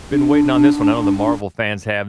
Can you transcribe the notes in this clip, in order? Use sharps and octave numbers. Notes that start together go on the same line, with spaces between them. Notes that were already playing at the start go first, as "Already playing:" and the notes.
D4